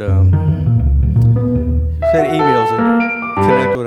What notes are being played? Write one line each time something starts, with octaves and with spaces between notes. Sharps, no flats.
F#2
D#3
E2
A#2
C#2
D1
A#2
B3
D#2
E5
F#4
A4
A#3
D7
D6
G2
B4